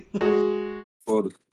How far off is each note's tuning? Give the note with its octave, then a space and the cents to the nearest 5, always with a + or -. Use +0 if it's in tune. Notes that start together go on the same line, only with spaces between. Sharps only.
G#3 +0 F#4 +0